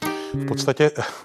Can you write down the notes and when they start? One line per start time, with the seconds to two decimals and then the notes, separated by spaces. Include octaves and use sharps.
0.02 D#4 G4
0.34 C#3